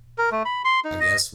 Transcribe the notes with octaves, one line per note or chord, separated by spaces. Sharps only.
A#4
A3
B5
C6
D#4
D#5